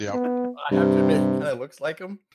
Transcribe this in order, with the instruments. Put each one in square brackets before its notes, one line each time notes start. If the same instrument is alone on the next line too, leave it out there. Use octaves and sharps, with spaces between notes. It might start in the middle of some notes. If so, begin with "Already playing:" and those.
[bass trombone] B3
[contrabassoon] G2 [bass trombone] C3